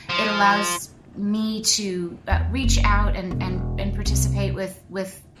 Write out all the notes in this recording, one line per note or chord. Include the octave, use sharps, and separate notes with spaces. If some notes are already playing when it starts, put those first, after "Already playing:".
F3
E2
F#1
E1
C2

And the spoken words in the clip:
it allows me to uh, reach out and, and and participate with with